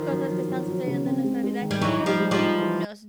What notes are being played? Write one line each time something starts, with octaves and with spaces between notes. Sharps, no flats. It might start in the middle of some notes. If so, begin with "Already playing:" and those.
Already playing: D#3 F3
F#3
F#3
F#3
F#3
C#3
C4
G#3
G#3
D#3
G3
E3 F#3 D#4
D#4
F3 G3
G#3
F3 G3
D#4
E3